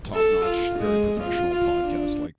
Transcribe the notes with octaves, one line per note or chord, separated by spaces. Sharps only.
A4
F4
G#3
F4
F4
D4